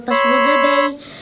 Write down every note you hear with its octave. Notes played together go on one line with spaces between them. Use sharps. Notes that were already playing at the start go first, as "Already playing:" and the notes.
C#5 B5 C6 E6